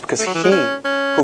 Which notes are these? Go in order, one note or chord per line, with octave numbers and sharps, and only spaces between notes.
A3
F#3
E3
G#3
C#4
C#4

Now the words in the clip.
because he who